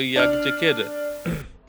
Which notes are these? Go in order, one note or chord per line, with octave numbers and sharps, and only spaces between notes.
D4 F6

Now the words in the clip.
i jak, gdzie, kiedy.